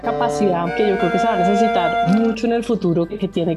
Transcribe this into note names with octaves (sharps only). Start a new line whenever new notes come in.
D3 C4
A#3 F#5
F5
C4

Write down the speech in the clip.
capacidad que yo creo que se va a necesitar mucho en el futuro, que, tiene